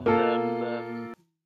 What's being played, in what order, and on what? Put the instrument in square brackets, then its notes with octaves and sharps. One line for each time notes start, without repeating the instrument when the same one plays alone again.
[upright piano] A#3 F4 A4